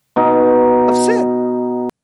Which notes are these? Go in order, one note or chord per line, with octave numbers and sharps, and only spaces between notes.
B2 D#4